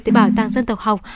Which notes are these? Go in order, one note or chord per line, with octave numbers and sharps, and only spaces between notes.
F3 G#3 B3